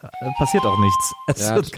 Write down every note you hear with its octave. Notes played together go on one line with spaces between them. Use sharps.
F#5
G#5
A#5
G5
C6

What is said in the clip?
äh, passiert auch nichts. Es Ja, wird stimmt.